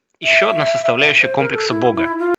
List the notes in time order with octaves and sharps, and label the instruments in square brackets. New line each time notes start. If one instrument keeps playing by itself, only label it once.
[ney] E5
C5
A#4
A4
E4
E4
F4